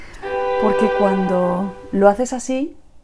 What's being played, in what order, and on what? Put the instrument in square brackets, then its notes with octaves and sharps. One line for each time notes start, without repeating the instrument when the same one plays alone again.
[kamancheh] G4 B4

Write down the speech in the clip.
Porque cuando lo haces así,